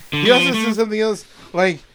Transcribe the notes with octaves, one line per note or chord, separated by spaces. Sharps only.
D3
G3
F3
A3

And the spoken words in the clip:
He also said something else like